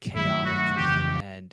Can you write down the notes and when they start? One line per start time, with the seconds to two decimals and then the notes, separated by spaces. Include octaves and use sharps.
0.16 G2 D#3 F#3 A3 E4
0.46 F#4
0.77 F2 C#3 E3 G4